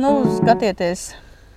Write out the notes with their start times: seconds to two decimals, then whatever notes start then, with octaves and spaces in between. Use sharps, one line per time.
0.08 A3
0.25 F#3
0.42 F#3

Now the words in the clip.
Nu, skatieties